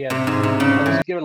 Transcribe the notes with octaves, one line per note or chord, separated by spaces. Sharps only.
C3
G#2
C3
C#3
E3